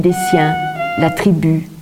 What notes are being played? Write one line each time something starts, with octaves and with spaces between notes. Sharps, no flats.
F#5
F5